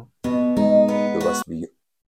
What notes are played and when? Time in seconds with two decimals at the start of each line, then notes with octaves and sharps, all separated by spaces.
0.24 B2 B3
0.57 G#3 D#4
0.88 B3
1.20 F#4